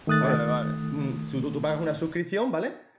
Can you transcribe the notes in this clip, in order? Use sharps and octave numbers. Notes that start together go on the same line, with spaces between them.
D#3 A3 D#6 F#6 A6